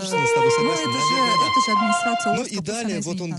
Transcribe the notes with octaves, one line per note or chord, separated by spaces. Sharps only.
A#4
C6
F5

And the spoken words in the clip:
тоже с тобой согласен, Ну, это же, наверное, да. это же администрация Ну и далее вот он нас.